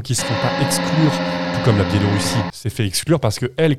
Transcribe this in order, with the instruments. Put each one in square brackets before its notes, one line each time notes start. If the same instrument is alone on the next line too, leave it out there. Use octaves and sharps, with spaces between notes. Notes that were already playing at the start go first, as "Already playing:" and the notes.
[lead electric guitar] F2 C#4